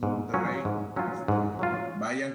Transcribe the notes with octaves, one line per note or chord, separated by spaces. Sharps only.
G#2
F#3 C#4 F4
G#2
F#3 C#4 F4
G#2
F#3 C#4 F4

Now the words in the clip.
de Monterrey. Este, vayan